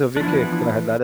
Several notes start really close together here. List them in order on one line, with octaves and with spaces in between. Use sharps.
D4 F3 E4 B3 E3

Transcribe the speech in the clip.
eu vi que, porque na realidade